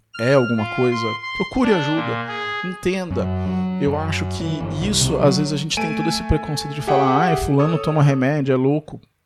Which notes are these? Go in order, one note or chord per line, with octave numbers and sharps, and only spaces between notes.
F6
F4
C6
C6
D4
A#2
G#4
F#2
F#3
F#2
E3
G1
C2
C2
F#3
A3 G#5 D7 D#7
G4 G#4 E5 F#5 G5
A4 C#5 D#6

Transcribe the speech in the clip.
é alguma coisa, procure ajuda, entenda. Eu acho que isso, às vezes a gente tem todo esse preconceito de falar, ah, fulano toma remédio, é louco.